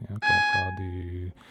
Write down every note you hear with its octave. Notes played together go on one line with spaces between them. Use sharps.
G#5